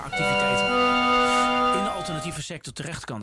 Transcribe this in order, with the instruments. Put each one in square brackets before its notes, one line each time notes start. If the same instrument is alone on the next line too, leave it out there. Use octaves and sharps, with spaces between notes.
[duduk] G3 [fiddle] B4 F6 [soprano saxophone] F#5
[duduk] B3 [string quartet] D#5 F5 G5